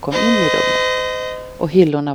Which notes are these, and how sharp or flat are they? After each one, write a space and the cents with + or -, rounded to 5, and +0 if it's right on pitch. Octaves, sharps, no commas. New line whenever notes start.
C5 -40 D#5 +0